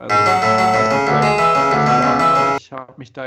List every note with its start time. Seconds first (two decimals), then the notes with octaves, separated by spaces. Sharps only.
0.10 G#2
0.26 F#3
0.42 A2
0.58 F#3
0.74 A2
0.91 C#3
1.07 D2
1.22 G#3
1.38 E3
1.55 C#3
1.71 D2
1.86 B2
2.03 C#2
2.20 E3
2.36 C#3